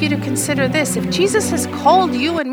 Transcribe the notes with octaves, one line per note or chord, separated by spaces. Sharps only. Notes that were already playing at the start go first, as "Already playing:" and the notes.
Already playing: A2 G3 D4
E2 B2 F#3 C4
F#2 F#3 B3 D4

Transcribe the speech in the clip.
you to consider this. If Jesus has called you and